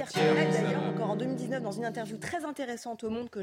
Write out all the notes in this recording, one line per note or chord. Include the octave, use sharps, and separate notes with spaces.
D#3 F#3 G3 F#4 F#5 C6